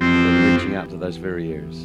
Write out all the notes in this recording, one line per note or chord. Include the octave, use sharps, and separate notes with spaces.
F2 C4